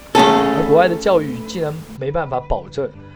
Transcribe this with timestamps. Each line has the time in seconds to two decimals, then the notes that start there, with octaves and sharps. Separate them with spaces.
0.15 A3 C#4 G#4 A4